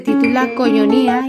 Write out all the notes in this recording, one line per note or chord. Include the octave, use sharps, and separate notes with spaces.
C#4
D7
A#3
C#4
A4
F#5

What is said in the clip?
titula Coyonía